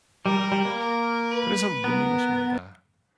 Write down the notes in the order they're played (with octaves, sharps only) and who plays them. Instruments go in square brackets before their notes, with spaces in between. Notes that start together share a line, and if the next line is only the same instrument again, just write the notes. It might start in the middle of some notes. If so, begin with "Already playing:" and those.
[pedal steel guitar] G3 [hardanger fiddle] A#4
[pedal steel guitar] G3
G3
A#3
[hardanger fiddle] A#4
B4
[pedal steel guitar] B3 [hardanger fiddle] A#4